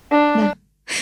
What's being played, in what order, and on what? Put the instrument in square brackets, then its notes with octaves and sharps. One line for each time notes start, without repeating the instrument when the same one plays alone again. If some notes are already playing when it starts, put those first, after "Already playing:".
[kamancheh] D4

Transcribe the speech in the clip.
Da.